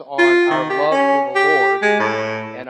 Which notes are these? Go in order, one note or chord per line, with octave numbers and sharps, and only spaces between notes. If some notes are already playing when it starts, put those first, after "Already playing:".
F4
D#3
G4
C#4
G4
G#3
A2